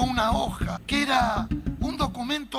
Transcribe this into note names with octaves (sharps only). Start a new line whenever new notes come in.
C#4
A3
G#3
F#3
F3
A3
G#3
A3
D4
C#4
C4
F#3